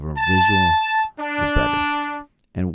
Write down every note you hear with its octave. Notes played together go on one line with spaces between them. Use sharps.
A5
D4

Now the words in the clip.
more visual, the better. And